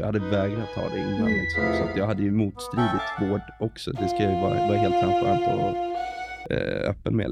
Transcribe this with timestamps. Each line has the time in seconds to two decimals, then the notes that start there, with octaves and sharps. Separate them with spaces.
0.18 D#4 B4
0.59 B4 G#5
1.25 E2 B6
1.55 F2 C3 A3 B3 E4 G#4 F5
2.56 B3
2.77 C#4 A4 E5 G5
2.98 E5 F5 A5 D6
3.16 F#5
3.96 F4
5.97 F#5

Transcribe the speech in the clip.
Jag hade vägrat ta det innan. Mm. Liksom. Så att jag hade ju motstridigt vård också. Det ska jag ju vara, vara helt transparent och öppen med.